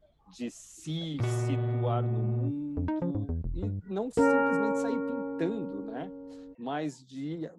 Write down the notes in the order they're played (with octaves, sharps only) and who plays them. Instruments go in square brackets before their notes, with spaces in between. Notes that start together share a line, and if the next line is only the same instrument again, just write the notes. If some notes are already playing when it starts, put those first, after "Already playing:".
[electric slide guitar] A#2 F#4
[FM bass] F2
D#4
F3
G#2
E2
E1
G2
[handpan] C#4 A#4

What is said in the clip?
de se situar no mundo e não simplesmente sair pintando, né? Mas de